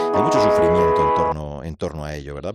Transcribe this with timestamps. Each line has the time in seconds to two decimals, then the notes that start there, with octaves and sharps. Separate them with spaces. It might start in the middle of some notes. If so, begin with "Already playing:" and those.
Already playing: E3 B3 G#4
0.13 D#4 F#4
0.35 E4 G#4
0.57 G#4 B4
0.78 G#4 B4
0.99 E4